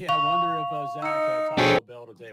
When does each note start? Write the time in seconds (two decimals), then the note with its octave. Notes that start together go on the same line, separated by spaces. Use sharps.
0.09 F5 C#6 F7
1.02 D#4 E6 C#7
1.58 D4 F#4 G#4 A4 C5 C#5 G5